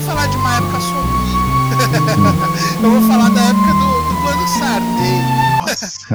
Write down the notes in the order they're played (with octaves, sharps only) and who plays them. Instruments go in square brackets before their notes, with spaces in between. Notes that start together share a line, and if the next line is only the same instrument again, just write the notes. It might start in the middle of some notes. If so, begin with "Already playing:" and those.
Already playing: [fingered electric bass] D3
[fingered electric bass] G1 [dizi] B5
[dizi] C6
D6
[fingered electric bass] F3 [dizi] C#6
[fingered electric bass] B1
C3
D#3
F3
A3
[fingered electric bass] G3 [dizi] C#6
[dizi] C6
B5
C6
[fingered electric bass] D#2
[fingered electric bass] F3 [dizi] B5
[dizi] B5
[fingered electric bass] A#3 [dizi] A#5
[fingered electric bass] C3 [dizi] A5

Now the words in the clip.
falar de uma época sombria. eu vou falar da época do, do plano Sarney. Nossa.